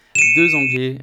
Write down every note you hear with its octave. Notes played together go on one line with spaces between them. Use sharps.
C#7 D#7 E7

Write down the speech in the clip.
Deux Anglais